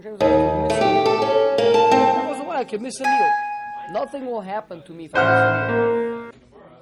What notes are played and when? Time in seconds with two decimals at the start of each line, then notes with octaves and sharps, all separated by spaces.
0.20 D#2
0.70 A3
0.81 G4
1.06 A4
1.22 C#4
1.58 A#3
1.74 A5
1.91 C4
3.04 G#5
5.14 A1 C5 F#5 F6
5.68 A#3